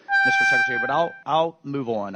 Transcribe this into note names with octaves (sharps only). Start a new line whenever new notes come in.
G5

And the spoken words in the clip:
Mr. Secretary. But I'll I'll move on.